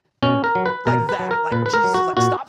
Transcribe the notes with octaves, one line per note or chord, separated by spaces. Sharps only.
B2 C#4
A#4
F#3
B4
B2 A#4
B4
F#3
A#4
A#2 B4
B4
A#4
F#3
F#4
A#2 F#4